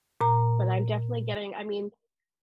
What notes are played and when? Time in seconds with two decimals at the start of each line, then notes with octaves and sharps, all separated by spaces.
0.21 A#2 A#5